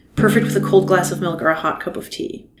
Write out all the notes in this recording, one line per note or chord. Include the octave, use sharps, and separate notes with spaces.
D3 G#3 B3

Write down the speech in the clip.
Perfect with a cold glass of milk or a hot cup of tea.